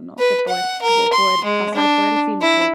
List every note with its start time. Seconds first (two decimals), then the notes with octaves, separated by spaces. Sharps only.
0.19 B4
0.49 F#5
0.82 A#4
1.13 C6
1.44 G#3
1.75 D4
2.41 E4